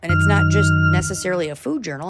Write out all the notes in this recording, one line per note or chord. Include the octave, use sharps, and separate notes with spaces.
F#2 D#3 F6